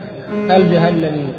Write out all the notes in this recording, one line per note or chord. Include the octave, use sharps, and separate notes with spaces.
G#3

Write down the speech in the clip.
الجهنميون.